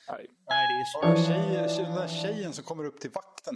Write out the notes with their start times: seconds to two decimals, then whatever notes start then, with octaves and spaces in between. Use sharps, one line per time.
0.51 G#5
1.02 E3 F3 D4 C#5